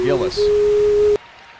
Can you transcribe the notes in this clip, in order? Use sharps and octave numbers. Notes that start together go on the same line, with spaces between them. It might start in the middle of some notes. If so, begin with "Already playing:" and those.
Already playing: F#4
G#4